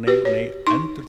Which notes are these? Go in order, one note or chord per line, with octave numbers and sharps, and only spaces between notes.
F#4 G4 B4
C#5
D#4 C6